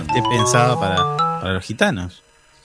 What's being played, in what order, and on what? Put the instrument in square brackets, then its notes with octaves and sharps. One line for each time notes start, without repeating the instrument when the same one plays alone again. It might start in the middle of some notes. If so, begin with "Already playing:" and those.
[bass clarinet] A2 [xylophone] A5
[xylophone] B5
[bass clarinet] B2
[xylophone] C#6
[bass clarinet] D3 [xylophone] C#6
[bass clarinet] E3
[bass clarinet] D3 [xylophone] D6
[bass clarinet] E3 [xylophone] E6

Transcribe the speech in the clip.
esté pensado para, para los gitanos.